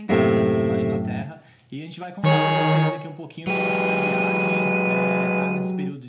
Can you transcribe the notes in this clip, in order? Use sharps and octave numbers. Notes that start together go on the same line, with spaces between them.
F#2 A2 C3 A3 A#3
D#3 G#4 C#5
A1 F#3 G#3 G4 B4 D#7